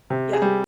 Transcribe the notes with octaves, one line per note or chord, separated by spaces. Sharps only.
C3
G#4
G3